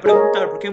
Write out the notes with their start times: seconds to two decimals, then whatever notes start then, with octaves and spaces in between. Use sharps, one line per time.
0.06 G#4
0.09 D#5
0.12 A#4
0.16 C#5